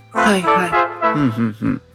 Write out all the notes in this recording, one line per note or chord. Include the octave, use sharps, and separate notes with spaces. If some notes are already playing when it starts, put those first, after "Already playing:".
A3 C4 F4 B4
E4 A4 D5
F4 G#4 C5 E5
A3 E4 B4 E5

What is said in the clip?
はいはい。うんうんうん。